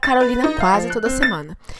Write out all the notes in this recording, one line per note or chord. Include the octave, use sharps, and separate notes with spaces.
A6
B4
D#4
F5
F3
F#6
C4
A6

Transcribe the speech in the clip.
Carolina quase toda semana.